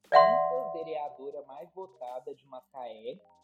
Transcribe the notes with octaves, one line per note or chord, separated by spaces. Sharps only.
D5 E5 F#5 C6